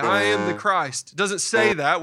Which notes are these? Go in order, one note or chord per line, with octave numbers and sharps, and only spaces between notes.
A#2
G#2
A#2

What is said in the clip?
I am the Christ. Doesn't say that.